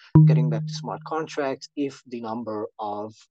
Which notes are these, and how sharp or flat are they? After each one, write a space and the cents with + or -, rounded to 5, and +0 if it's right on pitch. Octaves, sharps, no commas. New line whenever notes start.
D#3 -5